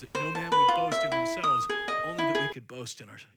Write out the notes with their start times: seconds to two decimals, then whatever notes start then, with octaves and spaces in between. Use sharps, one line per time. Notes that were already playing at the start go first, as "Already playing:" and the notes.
0.15 C5
0.35 A5
0.52 B4
0.68 F4
0.92 E5
1.12 E4
1.44 D#6
1.69 G#4
1.88 D#5
2.18 E4
2.35 G#4